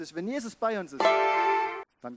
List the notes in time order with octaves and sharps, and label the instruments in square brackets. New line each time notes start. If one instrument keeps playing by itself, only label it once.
[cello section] F4 G4 A4 [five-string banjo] D5 E5 [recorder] A5